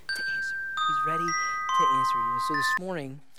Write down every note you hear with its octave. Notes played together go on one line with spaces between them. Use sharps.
G6
D#6
B6
C6
A6